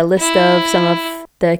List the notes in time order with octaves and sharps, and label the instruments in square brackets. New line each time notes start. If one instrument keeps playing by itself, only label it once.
[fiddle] E4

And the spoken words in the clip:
a list of some of the